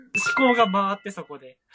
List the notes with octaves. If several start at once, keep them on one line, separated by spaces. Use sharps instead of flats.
E7
F6
C7
B6
F#7